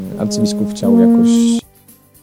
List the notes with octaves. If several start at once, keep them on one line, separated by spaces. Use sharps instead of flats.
G#3
A#3